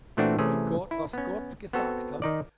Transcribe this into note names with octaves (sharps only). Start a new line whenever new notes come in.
A#2 E3 A3 C4 D4 F#4
C3 E3 A3 C#4 G#4
E4
B3 C#4
B3 C4 F#4 A4
D#3 D#4 D5